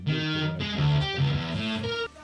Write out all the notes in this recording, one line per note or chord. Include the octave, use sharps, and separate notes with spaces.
D#3
G#3
D2
G4
C#2
E2
A2
A#4